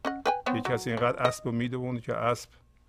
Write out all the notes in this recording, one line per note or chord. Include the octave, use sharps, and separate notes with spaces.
C#4 D#5 F#5
B4 G5 G#5
B3 C4 C#5
F#3
F3
D#5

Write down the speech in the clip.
یه کسی اینقدر اسب رو می‌دوند که اسب